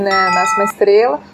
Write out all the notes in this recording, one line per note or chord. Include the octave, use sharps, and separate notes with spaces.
E6 B6
A5
D#7
E6